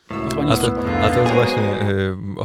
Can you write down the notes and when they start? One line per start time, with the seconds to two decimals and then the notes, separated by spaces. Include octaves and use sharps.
0.11 C#2 F#2 A2 E6
0.40 B3
0.83 C2 F2 D3 D#3 F4
1.26 F#3 G#3 A#3 G#4 C5 C#5 G#5 A#6
1.55 G3